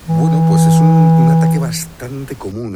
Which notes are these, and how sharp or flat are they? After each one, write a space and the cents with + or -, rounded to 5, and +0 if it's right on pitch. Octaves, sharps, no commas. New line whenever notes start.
E3 -15